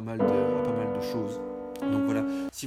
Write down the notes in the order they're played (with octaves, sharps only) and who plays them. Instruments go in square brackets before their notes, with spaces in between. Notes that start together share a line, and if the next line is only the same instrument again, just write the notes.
[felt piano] G2 D3 G3 A#3 [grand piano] B3
[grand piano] C#4